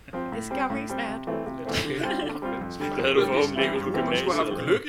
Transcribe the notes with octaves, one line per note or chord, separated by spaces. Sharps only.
F3 C4
A2
G3 C4
A2
G3 C4
C3
E3 A3 C4
C3
E3 A3 C4
D3
G3 C4 F4
D3
G3 C4 F4
F2
D3 G3
F2
D3 G3
G2
E3 G3 C4 E4
G2
E3 G3 C4 E4
F2
D3 A3 E4
F2